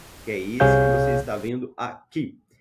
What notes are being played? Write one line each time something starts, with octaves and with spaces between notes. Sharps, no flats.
C2 C3 G#4 C#5 F5 G6